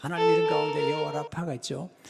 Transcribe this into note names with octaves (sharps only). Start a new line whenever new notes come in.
A4
A#4
A#4